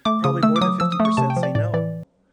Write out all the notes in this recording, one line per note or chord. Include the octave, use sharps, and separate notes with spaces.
A3 D6
C#3 D#6
A3 E6
D6
F#3 D#6
F3 E6
D#6
A3
C#6
C3 A5
G5
F3
D5
A2 D5
E3 D5